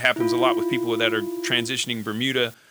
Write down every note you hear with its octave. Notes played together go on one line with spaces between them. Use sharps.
E4 F4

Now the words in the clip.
happens a lot with people that are transitioning Bermuda